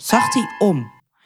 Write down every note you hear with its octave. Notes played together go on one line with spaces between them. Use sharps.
G#5 A5 B5 C6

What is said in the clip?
Zag hij om